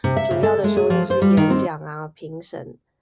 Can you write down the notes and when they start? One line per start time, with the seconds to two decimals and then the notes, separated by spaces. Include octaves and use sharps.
0.04 C3
0.17 E5
0.31 C#3
0.43 A4
0.64 G#3
0.77 G#4
0.90 F3
1.10 C5
1.22 G3
1.37 D#3
1.50 C4